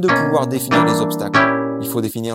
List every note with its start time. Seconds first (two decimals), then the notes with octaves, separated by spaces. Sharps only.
0.08 B2 A#3 C#4
0.71 E3 G3 A#3 D4
1.34 A#2 G3 C#4 E4 G4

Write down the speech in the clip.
de pouvoir définir les obstacles, il faut définir